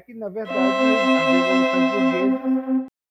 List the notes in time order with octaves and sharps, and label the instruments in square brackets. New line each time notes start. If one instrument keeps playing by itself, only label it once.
[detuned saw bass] C4 [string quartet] C5 E5